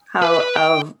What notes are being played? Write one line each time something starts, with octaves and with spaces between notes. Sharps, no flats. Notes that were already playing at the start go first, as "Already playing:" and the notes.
B4
G5